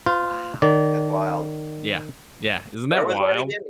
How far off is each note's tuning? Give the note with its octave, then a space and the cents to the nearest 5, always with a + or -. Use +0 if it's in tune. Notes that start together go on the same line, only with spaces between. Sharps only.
F4 +0 C5 -45
D#3 -25 D5 -30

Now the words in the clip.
Wow. that's wild Yeah, yeah, isn't that Where was that wild?